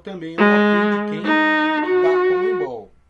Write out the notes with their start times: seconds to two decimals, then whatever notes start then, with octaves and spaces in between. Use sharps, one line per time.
0.38 G#3
1.25 D#4
1.86 F#4